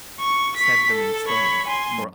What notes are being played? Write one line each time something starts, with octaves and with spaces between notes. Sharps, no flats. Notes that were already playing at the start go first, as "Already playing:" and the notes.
C#6
C#6 B6
A4
C#5 B5
G#5 C6